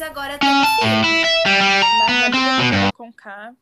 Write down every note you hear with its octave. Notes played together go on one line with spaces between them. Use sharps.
C#4
A5
A2
E4
E5
G3
G3
A#5
B3
C4
B2
G2